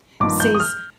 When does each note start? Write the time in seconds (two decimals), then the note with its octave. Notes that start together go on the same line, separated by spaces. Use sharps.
0.20 G#1 G2 F3 A#3 D#4 D6
0.40 G6
0.55 D#6
0.60 F6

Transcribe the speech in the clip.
says,